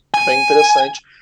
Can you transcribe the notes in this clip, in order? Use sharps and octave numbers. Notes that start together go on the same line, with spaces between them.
G#5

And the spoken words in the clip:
Bem interessante